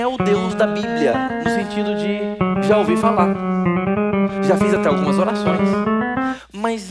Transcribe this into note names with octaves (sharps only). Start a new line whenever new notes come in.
F#3
F#3
G#3
A#3
C4
A#3
A#3
G#3
F#3
G3
G#3
A3
G#3
G3
F#3
F3
F#3
G3
G#3
G3
G3
G#3
G#3
F#3
G3
G#3
F#3
G3
G#3
A3
B3
C4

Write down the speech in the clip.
é o Deus da Bíblia, no sentido de já ouvi falar. Já fiz até algumas orações. Mas